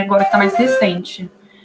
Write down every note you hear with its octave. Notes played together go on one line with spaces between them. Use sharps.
G5
F5
G4
F5
C5